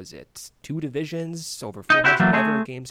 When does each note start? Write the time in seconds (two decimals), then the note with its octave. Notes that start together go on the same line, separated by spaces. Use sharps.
1.90 D#4 D#5
2.04 C4 E4 F#4 G4
2.20 E3 F#3 A3 A#3
2.33 A3 C4 G#4